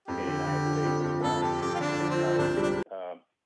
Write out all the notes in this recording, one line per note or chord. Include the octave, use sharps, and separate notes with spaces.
F2 G4
D3
D3
F3
F2
F2
F2 A4
F2 G4
F2 G4
F4
D3 D4
F3
C4
F3
C2 D4
G3
D4